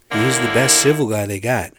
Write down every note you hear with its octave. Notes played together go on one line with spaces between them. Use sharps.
D#2 D3 A#3 E4